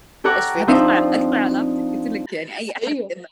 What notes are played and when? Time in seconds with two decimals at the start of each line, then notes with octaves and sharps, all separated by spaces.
0.24 G4 A4 C#5 F#5 A#5 D6
0.67 F3 C4 D4 D#4 C5 E5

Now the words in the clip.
إيش في؟ هذه قطع أقطع علاقتك قلت لك يعني أي أحد أيوه.